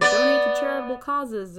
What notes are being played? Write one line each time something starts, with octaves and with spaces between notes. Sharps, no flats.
B3 D5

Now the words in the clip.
donate to charitable causes